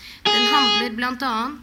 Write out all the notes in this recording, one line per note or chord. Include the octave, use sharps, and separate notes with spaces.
G#4